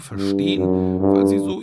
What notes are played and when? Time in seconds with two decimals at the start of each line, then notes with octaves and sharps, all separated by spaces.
0.14 G2
0.57 F#2
1.00 G2